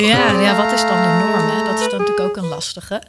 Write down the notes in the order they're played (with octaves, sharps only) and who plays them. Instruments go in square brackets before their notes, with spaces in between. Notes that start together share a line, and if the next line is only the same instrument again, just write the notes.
[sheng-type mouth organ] C4 D5 [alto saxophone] G#4
[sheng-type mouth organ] A3 A#5 [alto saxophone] F5
[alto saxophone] G#3
B4
G#4
B4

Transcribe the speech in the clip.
Ja, ja, wat is dan de norm? Hè? Dat is dan natuurlijk ook een lastige.